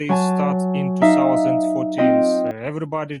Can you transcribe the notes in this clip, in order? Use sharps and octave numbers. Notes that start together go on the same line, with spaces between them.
F#3 G#5 A5
D#4 E5 F5
C4 F4 D#5 G5